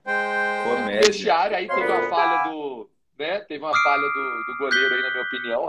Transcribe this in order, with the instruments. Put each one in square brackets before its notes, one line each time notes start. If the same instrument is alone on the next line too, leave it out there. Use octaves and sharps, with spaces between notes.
[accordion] G#3 C5 G5
[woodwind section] B2 C4 C#5 F5 C6
D2 A#2 B3
F5 F#5 G#5 B5 D6 E6
[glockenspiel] D6 D#6 F6 C7 D7
F#6 G6 B6 G7